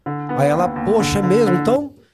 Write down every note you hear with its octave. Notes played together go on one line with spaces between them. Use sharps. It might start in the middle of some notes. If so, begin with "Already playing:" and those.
D3
B3
D#2
D#2
D3
D3
D3